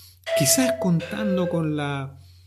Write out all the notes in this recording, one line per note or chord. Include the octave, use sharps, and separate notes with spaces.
E5
C5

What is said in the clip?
quizás contando con la